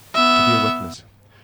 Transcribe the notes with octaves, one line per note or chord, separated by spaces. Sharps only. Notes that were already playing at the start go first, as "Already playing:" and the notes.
B3 E5